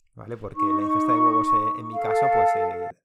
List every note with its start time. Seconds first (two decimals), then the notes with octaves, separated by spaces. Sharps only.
0.55 D#4 C#6
1.94 A4 F5